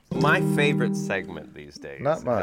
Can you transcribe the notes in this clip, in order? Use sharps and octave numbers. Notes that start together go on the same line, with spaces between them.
F3
D#3 G3